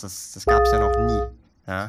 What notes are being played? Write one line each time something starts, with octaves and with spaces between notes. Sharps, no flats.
B1 G#4 F5 D#6 A6